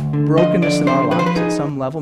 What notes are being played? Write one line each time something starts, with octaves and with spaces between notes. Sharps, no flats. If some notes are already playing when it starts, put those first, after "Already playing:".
Already playing: D2
D3
F3 D#5
D3 D5
C4 C5
F3 B4
C5
B4
D#4 G#4